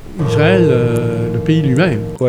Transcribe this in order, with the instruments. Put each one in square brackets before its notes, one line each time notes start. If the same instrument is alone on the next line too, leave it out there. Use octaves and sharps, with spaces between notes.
[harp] D#2 A2 F3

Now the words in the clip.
Israël, euh, le pays lui-même.